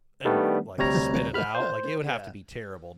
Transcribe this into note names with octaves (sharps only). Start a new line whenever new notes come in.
D#3 G3 A3 B3 D4
D2 C3 G3 C#5 A#5
B5 F6
C5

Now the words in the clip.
and like spit it out. Like it would have to be terrible.